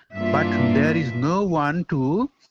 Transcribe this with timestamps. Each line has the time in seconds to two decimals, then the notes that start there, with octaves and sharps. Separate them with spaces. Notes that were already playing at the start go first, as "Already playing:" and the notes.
0.14 G2 E3 A#3 D4 F4 E5
0.82 E5